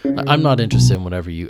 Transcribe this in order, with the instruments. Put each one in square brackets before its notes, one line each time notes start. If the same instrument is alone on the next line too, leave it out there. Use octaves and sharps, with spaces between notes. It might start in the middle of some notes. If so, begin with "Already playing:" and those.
[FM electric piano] C#3
B1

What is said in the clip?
I'm not interested in whatever you.